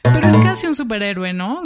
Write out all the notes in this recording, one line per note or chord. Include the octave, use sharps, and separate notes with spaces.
B2
G#2
A2